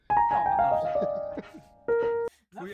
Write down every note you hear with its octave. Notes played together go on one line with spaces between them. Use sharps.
G#5
A#5
G#5
G5
F5
D#5
F5
D5
D#5
A#4
A#4